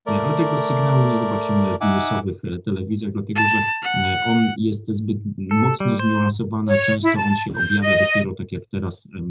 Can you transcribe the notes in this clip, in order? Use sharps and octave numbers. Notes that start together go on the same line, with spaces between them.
A3 A#4 D5
D#4 E5 F#5 G#5 D6
A5
F#5
A4
G3
C5
C#5
E4
A5
G6
D#5